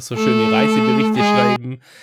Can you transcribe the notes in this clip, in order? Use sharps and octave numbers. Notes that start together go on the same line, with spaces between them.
A3 A4
G#3 G#4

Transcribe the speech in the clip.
so schöne Reiseberichte schreiben,